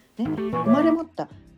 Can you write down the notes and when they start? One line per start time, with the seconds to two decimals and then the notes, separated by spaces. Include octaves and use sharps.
0.25 G#1 D#4
0.37 A3 G4
0.52 A#2 E3 F3 B4 G#5 C#6
0.65 C#5 E5 D6
0.81 A#3 E4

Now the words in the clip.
ね生まれ持った